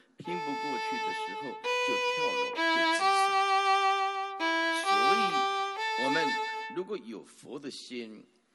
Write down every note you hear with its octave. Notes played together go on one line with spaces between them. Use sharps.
A4
B4
E4
G4
E4
G4
G4
A4